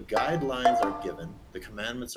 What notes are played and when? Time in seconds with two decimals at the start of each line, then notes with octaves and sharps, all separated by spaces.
0.16 G4
0.65 F5
0.83 D4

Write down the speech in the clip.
guidelines are given, the commandments